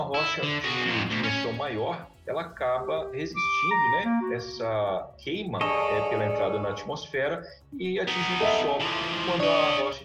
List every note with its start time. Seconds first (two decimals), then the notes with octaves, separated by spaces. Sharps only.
0.14 E4
0.43 D3
0.64 F#4 G#4
0.86 F2 C3
1.11 D2
1.24 C#4
2.77 G4
3.00 G4
3.36 D6
3.71 A#5
4.05 A#3
4.21 F#4
5.61 G2 G#4 A4 C#5 D#5
8.08 B3 D#4
8.40 A4 D#5 E5
8.80 E3 F3
9.40 D4 C#5 D#5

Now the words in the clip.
rocha de dimensão maior, ela acaba resistindo, né, essa queima é, pela entrada na atmosfera e atingindo o solo. E quando é uma rocha